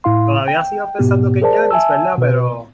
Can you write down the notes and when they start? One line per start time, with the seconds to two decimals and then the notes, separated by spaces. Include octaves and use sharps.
0.04 A2 E4 F5 C6
0.48 G5
0.99 G#2 B2 B3 G4
1.42 G#4 A#4 C5 D5 A5
1.71 E5 G#5 A5 E6
2.18 B2 B4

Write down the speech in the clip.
Todavía sigo pensando que es Giannis, ¿verdad? Pero.